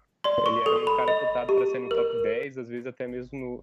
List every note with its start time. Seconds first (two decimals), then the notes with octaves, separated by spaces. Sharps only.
0.24 D5 C6
0.46 C#6
0.66 A4
0.87 B5
1.08 D#5
1.49 G4
1.91 A#4